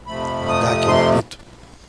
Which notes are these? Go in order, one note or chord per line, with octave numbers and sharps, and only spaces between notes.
F2 C3 F3 A3 B5
D#6
C6